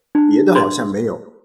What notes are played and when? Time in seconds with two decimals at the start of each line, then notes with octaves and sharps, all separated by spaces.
0.15 D4
0.56 C6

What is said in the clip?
别的好像没有。